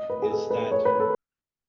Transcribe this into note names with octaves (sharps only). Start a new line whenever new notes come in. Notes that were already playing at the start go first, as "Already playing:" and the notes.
Already playing: D#5
B4
G#4
A4
B4
C#5
B4
A4